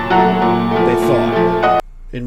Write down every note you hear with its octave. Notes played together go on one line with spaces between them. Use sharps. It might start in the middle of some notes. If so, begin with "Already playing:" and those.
Already playing: A#2 F#3 A5
F#3 A3 F#5 A#5
A#2
F3 A3
A#2
F3 A3
D#5 F#5